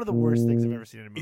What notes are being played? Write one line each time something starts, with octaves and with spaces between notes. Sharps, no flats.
A#2